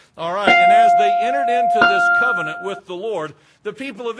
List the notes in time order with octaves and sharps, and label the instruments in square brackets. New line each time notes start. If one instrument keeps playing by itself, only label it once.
[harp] F5
F6